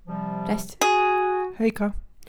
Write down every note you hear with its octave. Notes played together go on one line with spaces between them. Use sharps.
C3 F3 G3
F#4 G#4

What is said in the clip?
Cześć. Hejka.